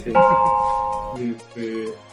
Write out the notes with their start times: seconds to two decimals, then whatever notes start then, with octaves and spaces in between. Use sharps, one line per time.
0.15 C5 G#5 A#5 C6